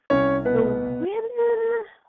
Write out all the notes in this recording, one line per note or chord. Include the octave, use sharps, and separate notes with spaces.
C2 C#4 C#5
B2 B3 B4
B2